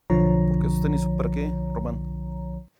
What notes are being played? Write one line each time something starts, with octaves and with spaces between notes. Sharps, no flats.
B1 D3 F3 C#5 A#5